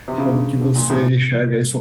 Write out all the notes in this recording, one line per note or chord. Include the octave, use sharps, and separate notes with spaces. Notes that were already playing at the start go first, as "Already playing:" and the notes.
C3
C#3
D3
D3
A#2
A2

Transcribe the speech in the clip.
como que você enxerga isso?